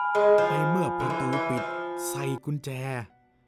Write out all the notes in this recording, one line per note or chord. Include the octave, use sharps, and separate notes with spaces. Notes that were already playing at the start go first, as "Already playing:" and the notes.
Already playing: G#5 B5 F6
G#3
F3
D3
E3
E3
F3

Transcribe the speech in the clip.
ในเมื่อประตูปิดใส่กุญแจ